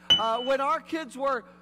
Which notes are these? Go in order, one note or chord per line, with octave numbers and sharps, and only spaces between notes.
F#7